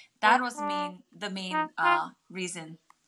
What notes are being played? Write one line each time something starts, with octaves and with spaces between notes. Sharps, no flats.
B3
D4
D#4
F4